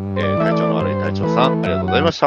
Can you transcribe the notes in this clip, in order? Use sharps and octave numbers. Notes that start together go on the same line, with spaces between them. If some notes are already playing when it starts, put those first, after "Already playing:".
Already playing: G2
C5
D5
E3 A3 E5
D5
G2 C5
E3 A3 B4
F#2 E5
F#5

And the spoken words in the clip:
えー、体調の悪い隊長さん、ありがとうございました。